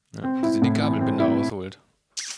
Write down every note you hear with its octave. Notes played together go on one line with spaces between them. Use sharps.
C4
E4
A2
E3
C4
E4